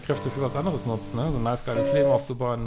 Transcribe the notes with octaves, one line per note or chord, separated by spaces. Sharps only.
G2 D3
F2 C#3 C#4 C#5 D#5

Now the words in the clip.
Kräfte für was anderes nutzen, ne? So ein nice, geiles Leben aufzubauen,